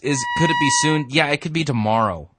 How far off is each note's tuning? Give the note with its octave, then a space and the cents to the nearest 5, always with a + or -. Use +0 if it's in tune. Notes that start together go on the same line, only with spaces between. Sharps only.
B5 -40